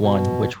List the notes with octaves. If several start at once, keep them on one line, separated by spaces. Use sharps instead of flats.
B2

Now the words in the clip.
one, which